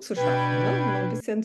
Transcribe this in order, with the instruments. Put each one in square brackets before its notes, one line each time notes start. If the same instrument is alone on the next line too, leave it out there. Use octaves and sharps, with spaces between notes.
[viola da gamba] B2 D4 [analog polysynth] B4 G5 G#6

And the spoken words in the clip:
zu schaffen, ne? mal ein bisschen